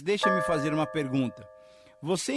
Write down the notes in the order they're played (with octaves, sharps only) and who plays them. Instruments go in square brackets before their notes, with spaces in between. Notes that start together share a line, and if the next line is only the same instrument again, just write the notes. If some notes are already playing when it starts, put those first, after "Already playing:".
[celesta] C5 D#5 A5 D6 G#6 A6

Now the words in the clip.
deixa-me fazer uma pergunta. Você